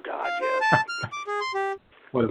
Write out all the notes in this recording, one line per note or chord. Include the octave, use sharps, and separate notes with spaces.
F5
C5
A5
F6
D6
G#4
C6
G4